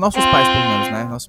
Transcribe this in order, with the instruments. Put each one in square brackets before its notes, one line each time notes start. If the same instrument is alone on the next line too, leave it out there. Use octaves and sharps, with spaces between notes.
[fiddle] C4 F4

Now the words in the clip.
nossos pais pelo menos, né? Nossos